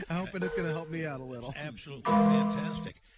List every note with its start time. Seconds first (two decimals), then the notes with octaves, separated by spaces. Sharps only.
0.42 A#4
2.05 E3 G#3 A#4 F5 B5 D6